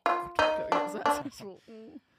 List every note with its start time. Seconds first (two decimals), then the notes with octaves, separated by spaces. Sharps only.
0.06 F4
0.39 D#4
0.72 D4
1.06 D4